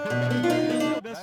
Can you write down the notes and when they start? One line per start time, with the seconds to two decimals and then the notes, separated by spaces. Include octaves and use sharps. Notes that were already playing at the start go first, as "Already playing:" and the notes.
Already playing: D4
0.10 B2
0.31 B3
0.43 F4
0.50 B2 D#4
0.70 B3
0.80 D4